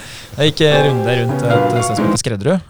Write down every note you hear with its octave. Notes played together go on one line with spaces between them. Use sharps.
B2 C4 G4 C5 G#5
G4
C#3 B3 C#4
G2 A#2 F#4 B4 F5 F6
F5 C#6
D#2 E3 G#3 C4 D#4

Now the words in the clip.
Jeg gikk en runde rundt et sted som heter Skredderud.